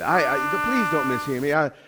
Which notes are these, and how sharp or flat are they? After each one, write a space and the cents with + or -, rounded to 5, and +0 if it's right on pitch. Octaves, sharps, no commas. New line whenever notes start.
D4 +20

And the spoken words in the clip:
I, I please don't mishear me. I,